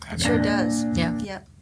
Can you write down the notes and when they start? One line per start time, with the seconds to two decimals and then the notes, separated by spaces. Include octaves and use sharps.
0.24 A#2 D4 A#6